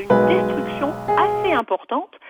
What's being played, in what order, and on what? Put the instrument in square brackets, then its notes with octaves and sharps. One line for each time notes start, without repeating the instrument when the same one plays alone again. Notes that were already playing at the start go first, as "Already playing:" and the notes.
[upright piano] B1 B2 G#3 B4
G#4